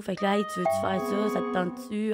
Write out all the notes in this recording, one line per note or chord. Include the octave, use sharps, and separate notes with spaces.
D#5
G2 G3 E5 G5 C#6
B3 C4 G#4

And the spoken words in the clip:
Fait que là, hey, tu veux-tu faire ça? Ça te tente-tu?